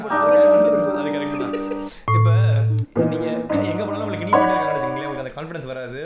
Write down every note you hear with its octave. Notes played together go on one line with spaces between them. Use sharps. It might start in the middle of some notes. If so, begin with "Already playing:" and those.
G2 D4 D#4 G4
A2
A#2 E3 B3 D#4
G#2 D4
D#4 C#5 D5 F#5 B5